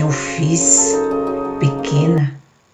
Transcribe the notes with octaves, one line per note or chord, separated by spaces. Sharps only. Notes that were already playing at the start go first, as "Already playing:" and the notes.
Already playing: C#3 C5
F#3
C#3
A#3
C#3
F#3 A4
F#3 D#4
C#3 D#4
F#3 D#4
F#3
C#3
A#3
D#3